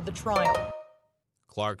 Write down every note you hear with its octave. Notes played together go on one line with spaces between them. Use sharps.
D5
A#5
D#5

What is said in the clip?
the trial. Clark